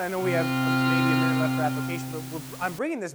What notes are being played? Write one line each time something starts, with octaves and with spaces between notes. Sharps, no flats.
C3 F4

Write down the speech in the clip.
I know we have uh, maybe a minute left for application, but I'm bringing this